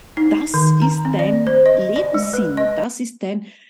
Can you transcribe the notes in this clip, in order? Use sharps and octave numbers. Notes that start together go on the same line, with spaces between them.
D#4
D#3
A#5
C4
D5
C5
D#5
D5
G#3
B4
D#5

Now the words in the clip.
das ist dein Lebenssinn, das ist dein